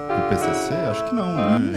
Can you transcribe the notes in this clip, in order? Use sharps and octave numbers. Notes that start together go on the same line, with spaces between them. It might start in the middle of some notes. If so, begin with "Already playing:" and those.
Already playing: D3
F4 G4
C#3 E4 F#4
E4
A3
C4 D#4 F4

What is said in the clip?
o PCC? Acho que não, né?